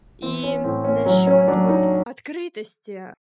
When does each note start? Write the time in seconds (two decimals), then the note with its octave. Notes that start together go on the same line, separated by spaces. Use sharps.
0.22 E3 C4
0.43 C#4
0.64 A2 C4
0.84 C#4
1.05 F#3 C#4
1.27 C#4
1.48 F#3 D4
1.69 D#4